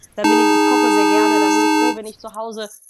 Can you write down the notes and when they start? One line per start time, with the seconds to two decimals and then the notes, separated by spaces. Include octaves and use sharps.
0.24 D#4 G#4 A5